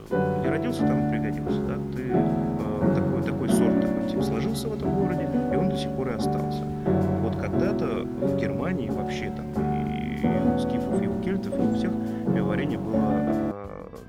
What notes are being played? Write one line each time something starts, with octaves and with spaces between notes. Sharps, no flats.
F#2 D3 G3 B4
E4
D2 D3 A3 D4
C#2 C#3 F#3
F#4
E1 E2 D3 A3 E4
G1 F#2 C#3 E3
B1 A2 F#3 A3 E4
D4
C#4
D4
D2 C#3 G3
E2 D3 G3 E4
D4
C#4
B3
D2 D3 G3 C#4
D2 D3 G3
F#1 F#2 D3 G3 E4
C#2 B2 F#3 E4
F#2 C#3 G3 C#4
D2 D3 F#3
D2 D3 G3
E2 B2 A3 B3
C#4
B3
B1 A2 G3
C#4
A1 A2 E3 A3 B3
F#1 F#2 C#3 E3
D2 D3 A3 C#4
D4
E4